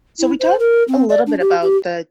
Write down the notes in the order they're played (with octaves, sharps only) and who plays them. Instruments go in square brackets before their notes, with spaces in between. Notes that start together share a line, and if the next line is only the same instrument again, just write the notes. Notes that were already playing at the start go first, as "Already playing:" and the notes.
[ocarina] E4
C5
A#4
C4
D5
D4
G4
G4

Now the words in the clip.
So we talked a little bit about the